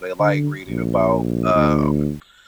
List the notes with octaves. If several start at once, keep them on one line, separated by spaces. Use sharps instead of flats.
D3
A#1
D2